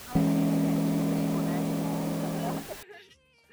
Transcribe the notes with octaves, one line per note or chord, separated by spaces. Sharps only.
E3 G#3 C#4